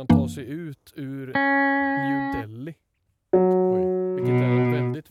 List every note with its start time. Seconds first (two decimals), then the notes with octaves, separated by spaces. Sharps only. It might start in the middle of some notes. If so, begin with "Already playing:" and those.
0.10 F#2 E3 A#3 D4
1.35 C#4
3.33 F#3
4.22 B2